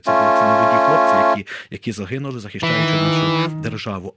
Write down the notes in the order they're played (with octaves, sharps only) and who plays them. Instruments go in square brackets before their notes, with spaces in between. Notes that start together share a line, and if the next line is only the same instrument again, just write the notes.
[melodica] A3 C#4 F4
[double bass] D#3 [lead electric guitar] E3